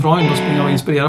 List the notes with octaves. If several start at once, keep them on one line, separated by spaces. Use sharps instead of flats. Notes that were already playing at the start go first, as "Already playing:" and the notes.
F#3 A4